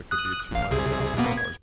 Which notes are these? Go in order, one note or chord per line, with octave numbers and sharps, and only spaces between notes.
D#6 F#6
A#1 F5
C2 C3 G#4
B2 A#3 B3
G#6